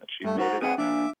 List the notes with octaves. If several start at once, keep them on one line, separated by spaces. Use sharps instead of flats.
G2 A3
D#4 F#4 C5 A#5
C4 G#4 B4 F#5 D#6
A#3 D4 E5 D6